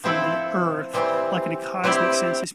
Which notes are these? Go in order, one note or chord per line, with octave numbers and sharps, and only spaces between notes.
F3 C4 E4 A4
E3 G3 C4
G3 C4 E4 G4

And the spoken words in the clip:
from the earth, like in a cosmic sense. This